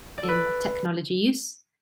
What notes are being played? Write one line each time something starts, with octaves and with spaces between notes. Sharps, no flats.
D5
A4
B4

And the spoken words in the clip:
in technology use,